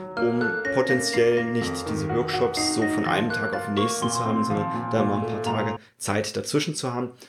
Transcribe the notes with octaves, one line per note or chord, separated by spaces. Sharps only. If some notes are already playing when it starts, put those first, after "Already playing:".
Already playing: F#3
A#3 F6
A4 F#6
C#4 A#6
A#3 A#6
A#3 C7
A#3 A#6
F2
D#3
F#4
F#4
D#4 C7
D#4 A#6
F3 A6
A#3 F#6
F4 A6
A#3 C#6
A#2 C6
C4
F3
A#2
A#2
A3
A#2 A#5